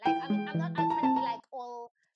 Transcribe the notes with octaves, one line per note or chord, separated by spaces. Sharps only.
E3 G5
G#3
E3
E3 A5
A#5
C4 A5
A#5